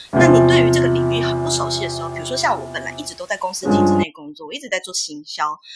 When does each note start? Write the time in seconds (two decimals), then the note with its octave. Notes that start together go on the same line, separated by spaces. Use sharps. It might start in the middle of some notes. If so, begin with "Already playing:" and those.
0.13 E2 C3 F3
3.63 G2 F3 G#3 C#4